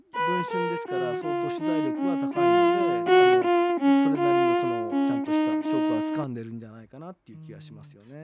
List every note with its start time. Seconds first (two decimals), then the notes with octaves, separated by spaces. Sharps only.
0.14 B4
0.51 A#4
0.88 F#4
1.24 F4
1.61 D#4
1.97 C#4
2.34 F4
3.07 F#4
3.44 F4
3.80 C#4
4.17 F4
4.91 C#4
5.27 D#4
5.64 D#4